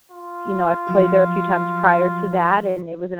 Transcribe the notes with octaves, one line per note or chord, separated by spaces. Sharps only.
F4
F3 F#3 F#4